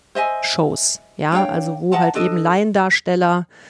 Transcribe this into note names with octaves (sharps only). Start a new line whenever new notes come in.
C5 D#5 E5 G#5
D4 C#5 F5 G5
D#5 F#5 A5 A#5
D4 A4 D#5